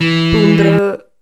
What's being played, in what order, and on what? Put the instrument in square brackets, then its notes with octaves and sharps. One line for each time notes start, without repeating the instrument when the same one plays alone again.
[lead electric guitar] E3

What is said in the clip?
plundr,